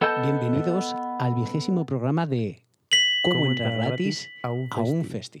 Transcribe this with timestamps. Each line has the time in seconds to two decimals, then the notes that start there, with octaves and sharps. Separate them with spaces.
0.01 B3 A4 D#5 A5 G6
2.92 B6 F#7